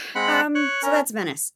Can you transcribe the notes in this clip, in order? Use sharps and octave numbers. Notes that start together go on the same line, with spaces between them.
G#3 C4 F#5 B5 F#6
C#5 F#6
C#4 A#4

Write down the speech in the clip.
um, so that's Venice.